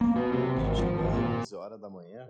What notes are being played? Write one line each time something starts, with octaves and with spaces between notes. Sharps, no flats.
A#3
B2
C3
G#1
F3
G#1
A#2